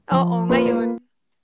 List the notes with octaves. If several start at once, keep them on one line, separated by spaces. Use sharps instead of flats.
F3
A#3 F4 B4